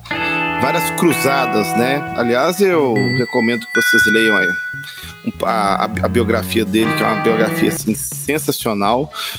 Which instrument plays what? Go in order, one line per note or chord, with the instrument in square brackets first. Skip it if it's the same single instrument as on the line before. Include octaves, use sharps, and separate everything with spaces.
[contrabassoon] E3 [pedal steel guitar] D4 G#4 A4
[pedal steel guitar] F#4
[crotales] B6
F#6
[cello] F#3
F#2
D#3 G4
E3 F#3